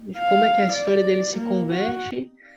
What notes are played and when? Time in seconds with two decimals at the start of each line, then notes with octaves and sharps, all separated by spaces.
0.17 F5
0.73 D5
1.36 A#3
1.73 F#4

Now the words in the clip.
De como é que a história dele se converte